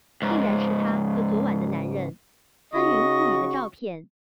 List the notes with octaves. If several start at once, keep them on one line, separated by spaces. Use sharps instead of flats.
C#2 G#2
C#3 D#4 F#4 D#5 C#6